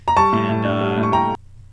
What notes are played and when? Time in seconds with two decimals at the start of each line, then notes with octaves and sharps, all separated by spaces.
0.08 A#5
0.16 G3 A5 C#6
0.32 A2
0.49 A2
0.65 D4
0.81 G3
0.97 A2
1.03 C#6
1.12 A2 G5 A#5